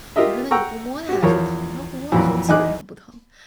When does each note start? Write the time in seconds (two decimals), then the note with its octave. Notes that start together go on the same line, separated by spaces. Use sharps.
0.16 F4 G4 A#4 D#5 E5
0.51 F#5 G5 A#5 C#6 E6
1.09 F#4 G4
1.23 E2 F3 A#4 C#5
2.12 F2 A#2 E3 F#3
2.49 E2 D#4 G#5 D6 F#6